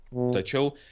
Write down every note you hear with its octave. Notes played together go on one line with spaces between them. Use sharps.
B2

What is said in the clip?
Tačiau